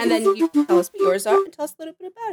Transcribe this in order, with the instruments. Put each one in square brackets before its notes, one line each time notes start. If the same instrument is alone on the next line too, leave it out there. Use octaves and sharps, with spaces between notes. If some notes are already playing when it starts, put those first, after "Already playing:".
[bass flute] F4
E4
G4
E4
D4
F4
G4
G4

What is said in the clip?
and then you tell us what yours are, and tell us a little bit about